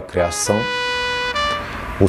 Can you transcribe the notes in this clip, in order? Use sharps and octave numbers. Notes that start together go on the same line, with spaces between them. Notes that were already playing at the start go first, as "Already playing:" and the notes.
G#4
B4
D5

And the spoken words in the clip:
criação, o